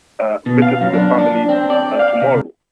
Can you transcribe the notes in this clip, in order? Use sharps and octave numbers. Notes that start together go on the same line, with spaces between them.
B2
F5
F#2
D4
D4
C4
D5
F5
C3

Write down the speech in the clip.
uh, visit to the family uh, tomorrow.